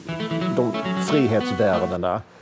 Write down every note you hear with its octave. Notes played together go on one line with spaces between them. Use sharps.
E3 E4
A3
E3
F#3
A3 C#4
F#3
F#3
A3 F#4
B3
A3